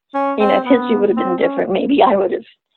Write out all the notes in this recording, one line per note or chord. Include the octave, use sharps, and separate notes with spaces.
C#4
C4
B3
C4
C#4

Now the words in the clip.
you know, if history would have been different, maybe I would have,